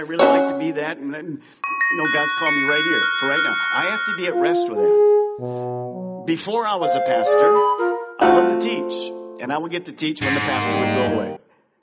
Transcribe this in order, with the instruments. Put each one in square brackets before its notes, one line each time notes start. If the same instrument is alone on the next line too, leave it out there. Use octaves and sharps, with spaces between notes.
[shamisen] C#4 F#4 C#5
[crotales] C#6
A#6
F#6
C#7
F#6
F6
F6
[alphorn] F4
G#4
B2
F#3
[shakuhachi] C5 [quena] F5
[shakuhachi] G#4 [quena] D5
[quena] B5
[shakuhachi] F4 [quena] A#4
[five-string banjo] A3 C4 F4 F#4
[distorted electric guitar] G#2
[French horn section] D#3 G3 A#3